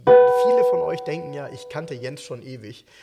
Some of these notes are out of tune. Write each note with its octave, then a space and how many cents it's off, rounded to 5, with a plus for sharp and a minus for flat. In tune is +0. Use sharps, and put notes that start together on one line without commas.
B4 +0 F#5 +40